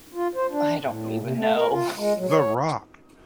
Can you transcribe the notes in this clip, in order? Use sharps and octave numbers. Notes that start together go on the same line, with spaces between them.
F4
C5
D4
A2
C3
A3
A#4
F4
G#3
F#3
C#5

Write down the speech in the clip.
I don't even know. The rock.